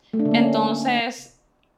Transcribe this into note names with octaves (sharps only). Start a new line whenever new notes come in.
A3
D4
D3
A#3
C#4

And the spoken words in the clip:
Entonces,